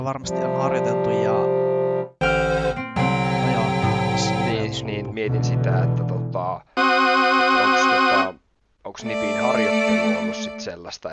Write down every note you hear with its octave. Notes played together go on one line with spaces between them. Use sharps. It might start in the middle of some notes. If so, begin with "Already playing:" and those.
C3 F3 G3
A1 D3 C5 G5 F6
C4
C2 D3 F#3 C4 G5
A2
C#2 B2 D3 E3
C4 F#4 D#6
A3 D5